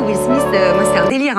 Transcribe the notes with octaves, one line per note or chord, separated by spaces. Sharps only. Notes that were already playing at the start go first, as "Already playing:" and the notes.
Already playing: D2 D3 F#3
E5
D5
C#5
D5